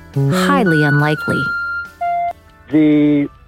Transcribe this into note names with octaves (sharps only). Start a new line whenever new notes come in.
C#3
F#3
F#6
F6
F5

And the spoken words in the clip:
Highly unlikely. The